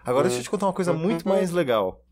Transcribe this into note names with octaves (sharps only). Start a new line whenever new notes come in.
B2
C#3
E3
F#3
G#3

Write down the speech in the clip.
Agora deixa eu te contar uma coisa muito mais legal.